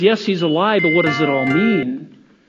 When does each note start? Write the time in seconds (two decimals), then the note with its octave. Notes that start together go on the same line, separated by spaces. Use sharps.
0.39 F#7
0.79 C7
1.06 A#3 A6 F#7
1.47 G4 F5